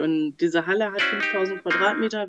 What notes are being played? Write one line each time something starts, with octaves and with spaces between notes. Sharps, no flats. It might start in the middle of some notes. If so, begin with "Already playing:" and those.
C#4 E4 F#4 C5 D5
D#4 G4
A#3 C4 D#4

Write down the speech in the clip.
Und diese Halle hat 5000 Quadratmeter.